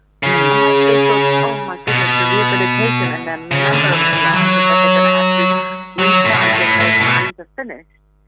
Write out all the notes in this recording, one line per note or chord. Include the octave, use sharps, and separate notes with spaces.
C#3
B2
C#3
D3
E3
E3
F#3
F#3
A2
B2
A2
A2
A2
B2